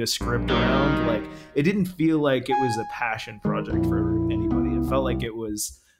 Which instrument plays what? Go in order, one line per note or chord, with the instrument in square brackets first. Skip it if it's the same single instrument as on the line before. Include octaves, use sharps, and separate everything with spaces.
[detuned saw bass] A#1 [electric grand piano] G2
[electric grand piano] A#2 F#3 G3 [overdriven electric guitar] D#3
[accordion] G#5
[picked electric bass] D#3 G#3
[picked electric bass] A#1 F2 [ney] E4
[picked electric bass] C#2 B3
C2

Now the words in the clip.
a script around. Like, it didn't feel like it was a passion project for anybody. It felt like it was